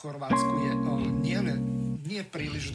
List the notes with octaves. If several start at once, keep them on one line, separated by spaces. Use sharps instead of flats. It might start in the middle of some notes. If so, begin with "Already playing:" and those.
C2 A#3 C#4 C#5 G#5 C6